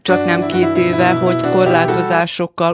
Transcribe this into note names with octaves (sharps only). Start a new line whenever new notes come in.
G2 D4 F#4
E3
E4
G2 F#4
E4
B2 E4
E4
B2
E4
B2
E4
B2 D4 F#4
B2 E4 G4
G3 F#4 A4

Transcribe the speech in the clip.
csak nem két éve, hogy korlátozásokkal